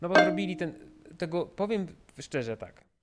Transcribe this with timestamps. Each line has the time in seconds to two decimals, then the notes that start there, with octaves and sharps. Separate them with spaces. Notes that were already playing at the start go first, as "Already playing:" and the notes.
0.15 D#4 F5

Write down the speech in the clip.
no bo zrobili ten, tego, powiem szczerze tak,